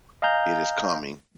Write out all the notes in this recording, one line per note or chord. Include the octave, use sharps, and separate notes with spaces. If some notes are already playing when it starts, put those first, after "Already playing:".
D#5 F5 G#5 A#5 G6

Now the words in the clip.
it is coming,